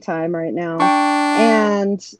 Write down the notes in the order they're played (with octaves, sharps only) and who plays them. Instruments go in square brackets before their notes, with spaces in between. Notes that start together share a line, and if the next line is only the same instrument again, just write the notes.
[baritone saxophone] D4 [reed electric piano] G5 C#6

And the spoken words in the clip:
time right now. And